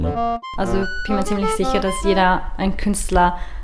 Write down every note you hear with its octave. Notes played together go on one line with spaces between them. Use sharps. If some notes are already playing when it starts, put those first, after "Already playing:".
D3
A#3
C6
A#2
F#6
C4
G#4
A4
C4
C6
E4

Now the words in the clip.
Ne? Also bin mir ziemlich sicher, dass jeder ein Künstler